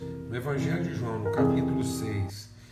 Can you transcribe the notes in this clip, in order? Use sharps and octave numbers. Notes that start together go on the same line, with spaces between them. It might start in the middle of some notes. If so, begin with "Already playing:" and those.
Already playing: F2 C3 E3 A#4
F2 C3 E3
A#4
F2 C3 E3 G#4